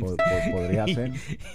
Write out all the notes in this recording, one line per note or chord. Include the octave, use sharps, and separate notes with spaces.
E5